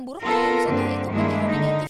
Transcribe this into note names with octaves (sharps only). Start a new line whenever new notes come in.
B3 F4 A4 A#4
G2 D3 A#3 C4
G2 D#3 G#3 A#3 D4 E4
D3 D#4